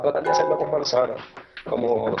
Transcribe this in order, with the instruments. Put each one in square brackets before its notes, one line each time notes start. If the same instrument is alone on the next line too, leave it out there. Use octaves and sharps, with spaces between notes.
[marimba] F#4 C5 G5 G#5 B5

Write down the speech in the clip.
a tratar de hacerlo con Bolsonaro como